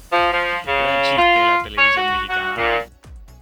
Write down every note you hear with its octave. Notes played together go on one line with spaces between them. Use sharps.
F3
F3
C#3
F4
C#5
F#4
F#4
A#2